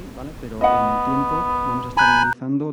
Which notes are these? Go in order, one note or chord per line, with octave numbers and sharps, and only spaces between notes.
B3 D#5 F#5
G#5 A#5 B5 F#6 G6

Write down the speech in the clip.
Y, ¿vale? Pero en el tiempo vamos a estar analizando